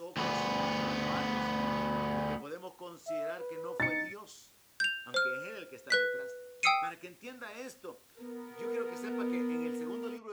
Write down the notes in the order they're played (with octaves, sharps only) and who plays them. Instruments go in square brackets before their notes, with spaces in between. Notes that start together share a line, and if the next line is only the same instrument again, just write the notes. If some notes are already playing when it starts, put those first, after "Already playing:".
[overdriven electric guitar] D2 B3
[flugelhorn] E5
B4
[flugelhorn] D#4 [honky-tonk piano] A6 C#7
[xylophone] G6 F7
C5 F6
B4 F#6 B6
G5 D#6 E6 C7 C#7 D#7
[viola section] B3 A#4